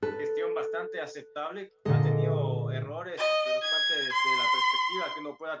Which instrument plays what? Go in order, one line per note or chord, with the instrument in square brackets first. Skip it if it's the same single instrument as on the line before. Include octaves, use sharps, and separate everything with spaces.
[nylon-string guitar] A4 [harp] B4
[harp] A#2 D3 G#3 [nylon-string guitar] A4 D#5
[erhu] D#5
G#6
C6